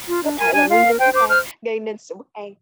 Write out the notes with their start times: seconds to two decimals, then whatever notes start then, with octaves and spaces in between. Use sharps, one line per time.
0.09 F4
0.24 D4
0.38 A#4 G#5
0.53 D4 G#5
0.68 F4 F5
0.84 A#4
0.98 C5 G5
1.13 C5 D6
1.28 C5 F6